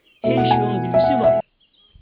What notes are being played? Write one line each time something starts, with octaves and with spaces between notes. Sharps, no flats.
B2 A3 E4 E5
F#5
G#5
E5
F#5
E5